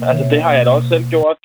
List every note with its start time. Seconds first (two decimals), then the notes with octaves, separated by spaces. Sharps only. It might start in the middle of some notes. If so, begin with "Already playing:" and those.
Already playing: B2 A#3
0.12 C#5 E5
0.46 B2 A#3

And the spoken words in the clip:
Altså, Mm. det har jeg da også selv gjort.